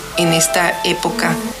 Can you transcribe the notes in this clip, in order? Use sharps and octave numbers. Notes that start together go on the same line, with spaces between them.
E5 G5
A5
A3 A#3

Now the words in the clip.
esta época